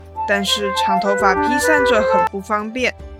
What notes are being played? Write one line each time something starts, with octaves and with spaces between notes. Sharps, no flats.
A5
F5
C5
C5
A5
F5
B4
G4
D4
D5
B4
G4
C5
A4